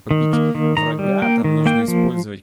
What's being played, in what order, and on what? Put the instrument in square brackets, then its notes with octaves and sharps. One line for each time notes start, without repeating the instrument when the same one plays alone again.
[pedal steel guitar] D#3
A#3
D#3
D#3 A#5
G3
A#3 G5
D#3
A#3 G5
F3